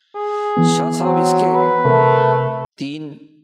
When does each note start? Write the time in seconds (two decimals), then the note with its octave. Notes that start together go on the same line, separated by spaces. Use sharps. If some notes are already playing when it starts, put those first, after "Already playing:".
0.15 G#4
0.57 E3 B3
1.01 F#3 C4
1.54 B4
1.85 C3 A3 A#4